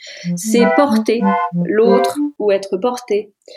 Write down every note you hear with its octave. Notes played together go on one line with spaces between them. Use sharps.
F3
A3
G3 B4 E5 G5
A3
G3 B4 F5 A5 C6
F3
G3 G4 C5 F5 B5
D4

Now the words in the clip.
C'est porter l'autre ou être porté.